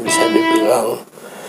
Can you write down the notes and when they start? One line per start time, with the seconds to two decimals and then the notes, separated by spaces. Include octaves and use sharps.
0.08 E4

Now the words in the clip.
bisa dibilang